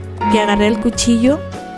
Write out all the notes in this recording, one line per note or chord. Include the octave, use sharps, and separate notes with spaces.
G#3 F4 A#4 A#5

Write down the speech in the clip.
Que agarré el cuchillo